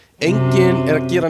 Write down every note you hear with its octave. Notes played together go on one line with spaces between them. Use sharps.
F#2 C3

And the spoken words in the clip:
enginn er að gera